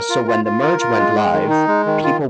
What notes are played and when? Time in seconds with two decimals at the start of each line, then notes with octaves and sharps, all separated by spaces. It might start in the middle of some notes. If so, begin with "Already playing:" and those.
Already playing: A#4
0.10 F4
0.28 F4
0.45 F4
0.63 A#4
0.80 F4
0.97 G#3
1.15 G#3
1.33 D#3
1.50 D#4
1.68 G#3
1.86 D#3
2.03 F4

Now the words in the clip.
so when the merge went live, people